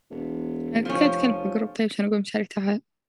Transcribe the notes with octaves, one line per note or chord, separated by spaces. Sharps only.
E1
F1 F3 C#4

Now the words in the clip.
أنا كنت قاعدة أتكلم في الجروب طيب عشان أقول مشارك تعال